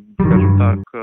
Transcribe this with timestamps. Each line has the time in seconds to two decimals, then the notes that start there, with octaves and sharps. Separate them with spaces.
0.20 G3
0.25 D#3
0.31 F#3
0.36 G2